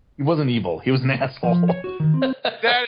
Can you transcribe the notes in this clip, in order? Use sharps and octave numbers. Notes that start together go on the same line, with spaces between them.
F3
C#5
F#4
D#3
C4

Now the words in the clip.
He wasn't evil. He was an asshole. that